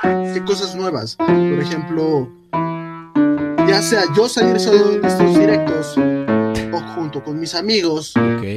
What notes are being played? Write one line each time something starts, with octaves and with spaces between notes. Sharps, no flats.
F#3 F#4
E4
F3 F4
E3 E4
D3 D4
D3 D4
E3 E4
F#3 F#4
G#3 G#4
F#3 F#4
F3 F4
D#3 D#4
D#3 D#4
D3 D4
C#3 C#4
A2 A3
A#2 A#3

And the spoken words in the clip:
¿Qué cosas nuevas? Por ejemplo, ya sea yo salir solo en estos directos o junto con mis amigos Ok.